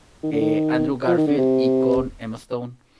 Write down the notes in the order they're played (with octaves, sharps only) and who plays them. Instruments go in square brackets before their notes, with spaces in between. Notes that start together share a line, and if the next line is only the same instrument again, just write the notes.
[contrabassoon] D#3
D3
D#3
F3
D#3
D3
C3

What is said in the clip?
eh, Andrew Garfield y con Emma Stone,